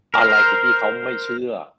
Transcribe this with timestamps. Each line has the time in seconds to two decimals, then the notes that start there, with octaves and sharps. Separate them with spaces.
0.14 A#4 C5